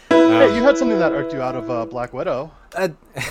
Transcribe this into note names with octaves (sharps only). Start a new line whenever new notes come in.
E4 B4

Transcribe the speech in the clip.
Um, Hey, you had something that irked you out of uh, Black Widow. uh,